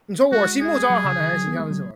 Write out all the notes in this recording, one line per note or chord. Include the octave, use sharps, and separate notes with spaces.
G#3 F#4
G#4
F#3
C#3
D#3
F#3
B3
G#3
F#3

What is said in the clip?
你说我心目中的好男人形象是什么？